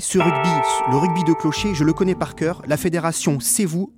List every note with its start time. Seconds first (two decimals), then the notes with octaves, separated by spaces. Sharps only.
0.20 G4 A4 A#4 E5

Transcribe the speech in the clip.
Ce rugby, le rugby de clocher, je le connais par cœur. La fédération, c'est vous.